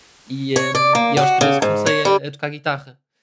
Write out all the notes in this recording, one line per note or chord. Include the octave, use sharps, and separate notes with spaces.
C#5
D5
A#3
F#4
C#3
G#2
C#5
G3